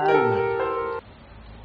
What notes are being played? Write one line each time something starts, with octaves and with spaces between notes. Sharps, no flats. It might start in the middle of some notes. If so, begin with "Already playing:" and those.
Already playing: G4
A#4
A4
A#4
C5
A#4